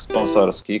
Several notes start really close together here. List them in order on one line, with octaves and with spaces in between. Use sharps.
G4 B4 E4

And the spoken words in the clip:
sponsorski.